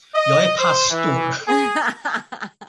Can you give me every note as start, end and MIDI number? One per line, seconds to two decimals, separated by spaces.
0.15 0.57 75
0.59 0.85 72
0.90 1.30 52
1.46 1.76 68